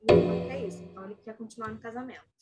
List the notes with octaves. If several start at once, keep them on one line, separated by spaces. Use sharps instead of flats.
A#1 E2